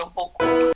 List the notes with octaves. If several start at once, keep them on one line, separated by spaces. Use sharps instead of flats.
B3 E4 B4